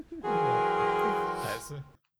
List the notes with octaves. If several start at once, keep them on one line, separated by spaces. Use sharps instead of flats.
E3 F#3 F#4 G#4 A#4 G5 G#5 C6